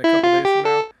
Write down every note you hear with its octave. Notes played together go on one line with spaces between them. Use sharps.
E4
F4
G4
A4